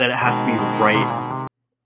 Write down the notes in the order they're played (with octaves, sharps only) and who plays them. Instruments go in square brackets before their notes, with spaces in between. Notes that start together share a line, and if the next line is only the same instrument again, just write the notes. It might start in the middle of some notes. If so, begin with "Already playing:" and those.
[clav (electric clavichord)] B2 [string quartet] D#3 G#3 C4 D#4
[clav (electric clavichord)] B2
C3
B2
A#2
B2
C3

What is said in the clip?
that it has to be right